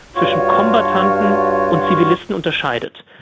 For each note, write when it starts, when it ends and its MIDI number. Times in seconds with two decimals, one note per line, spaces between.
0.16 2.14 43
0.16 2.14 65
0.16 2.14 66
0.16 2.14 73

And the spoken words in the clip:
zwischen Kombattanten und Zivilisten unterscheidet.